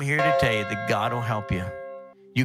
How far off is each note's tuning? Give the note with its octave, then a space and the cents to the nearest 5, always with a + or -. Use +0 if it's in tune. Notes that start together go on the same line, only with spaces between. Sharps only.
C5 +45 F5 -30